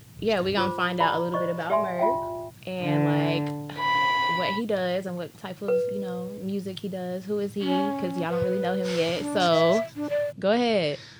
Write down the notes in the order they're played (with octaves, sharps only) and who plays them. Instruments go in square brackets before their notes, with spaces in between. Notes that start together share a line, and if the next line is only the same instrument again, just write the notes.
[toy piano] F4 C5 D6
G4 D5 A#5 B5
C5 D5 D#5 C#6
G4 D5 E5 G#5 C6
F4 E5 G5
[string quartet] D3
B5
[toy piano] B4
[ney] C#4
B4
D4
E5
D4
D5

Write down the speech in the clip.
Yeah, we're gonna find out a little bit about Merc and like what he does and what type of you know music he does. Who is he? Because y'all don't really know him yet. So go ahead.